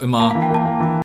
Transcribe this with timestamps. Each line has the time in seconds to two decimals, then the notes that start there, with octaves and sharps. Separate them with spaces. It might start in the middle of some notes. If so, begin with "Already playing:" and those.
0.19 A#3 A5
0.31 F5
0.35 E3
0.42 G5
0.50 A#3 A5
0.65 A#3
0.80 E3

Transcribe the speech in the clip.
immer,